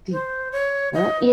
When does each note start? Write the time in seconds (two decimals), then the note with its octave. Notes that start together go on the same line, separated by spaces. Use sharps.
0.12 C5
0.52 C#5
0.94 D#5